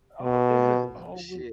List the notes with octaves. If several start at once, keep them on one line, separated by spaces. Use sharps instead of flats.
B2